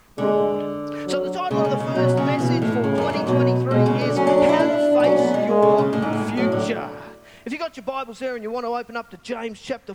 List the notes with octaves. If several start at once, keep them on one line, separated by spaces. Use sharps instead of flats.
D3 G#3
F#3
C#3 G#3
C#3
C#3
B2 F#3
C#3
B2 E3
A2
A2 C#3
F#2
G#2
B2 F#3
B2 G#3
C#3
D3
F#3 C#4
D4
D4
E4
D4
D4
F#3 C#4
B3
G#3
G#3
C#3
C#3
A2
G#2
A2
A2 F#3
D3